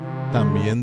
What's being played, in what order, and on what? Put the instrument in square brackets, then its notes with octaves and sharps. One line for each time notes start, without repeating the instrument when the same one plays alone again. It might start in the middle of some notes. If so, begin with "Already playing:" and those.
Already playing: [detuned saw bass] C3 [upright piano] D#3 E3
[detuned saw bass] C#3
[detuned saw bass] D3 [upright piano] G#3
[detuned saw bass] C#3 [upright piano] A3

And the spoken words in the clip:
también